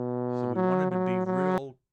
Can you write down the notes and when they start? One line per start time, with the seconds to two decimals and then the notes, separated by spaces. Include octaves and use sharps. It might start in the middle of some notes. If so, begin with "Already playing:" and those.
Already playing: B2
0.56 F#3
0.91 F#3
1.26 F#3